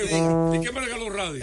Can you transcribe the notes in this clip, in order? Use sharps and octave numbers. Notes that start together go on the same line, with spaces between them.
E3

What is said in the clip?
entrega. ¿Y qué me regaló Radio?